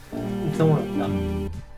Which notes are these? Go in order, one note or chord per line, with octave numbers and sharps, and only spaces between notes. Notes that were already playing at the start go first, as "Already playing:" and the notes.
A#1 G3
A#2
D4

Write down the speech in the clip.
そうなんだ、うん。